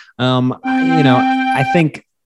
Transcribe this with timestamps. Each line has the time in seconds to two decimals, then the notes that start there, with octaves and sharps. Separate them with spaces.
0.65 C4 G5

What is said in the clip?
Um, you know, I think